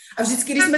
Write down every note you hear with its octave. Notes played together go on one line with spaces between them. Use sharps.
F#4